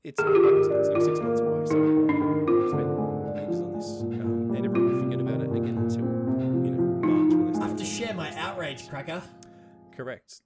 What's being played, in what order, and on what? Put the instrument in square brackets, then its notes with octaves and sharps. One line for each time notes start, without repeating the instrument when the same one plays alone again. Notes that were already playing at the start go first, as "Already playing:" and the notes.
[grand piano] D#3 [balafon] G#4
[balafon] G4
F4
[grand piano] D#3 [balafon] G4
[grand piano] D4
[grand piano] D#3 [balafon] F4
[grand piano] A#3
D#3
[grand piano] D#3 [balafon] D#4
[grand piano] D#3
[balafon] D4
[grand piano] D#3
[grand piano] C4 [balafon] F4
[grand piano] D3
G#3
D4
F3
G#3
A#2
A#2
G3
[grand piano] C3 [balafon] F4
[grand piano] C3
D#3
A#2
A#2
C4
C3
F3
F3
[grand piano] F3 [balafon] D#4
[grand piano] F3
G#3